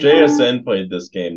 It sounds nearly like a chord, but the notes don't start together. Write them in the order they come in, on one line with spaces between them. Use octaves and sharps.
D4 G#4 D#4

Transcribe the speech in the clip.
JSN played this game?